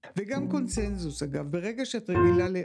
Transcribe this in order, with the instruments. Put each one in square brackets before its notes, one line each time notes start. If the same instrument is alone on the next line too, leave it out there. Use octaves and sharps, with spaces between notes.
[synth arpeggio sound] B2 F#3
A#1 G4
[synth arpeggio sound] F#2 A2 A#5 [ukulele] F4 C5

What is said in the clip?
וגם קונצנזוס, אגב, ברגע שאת רגילה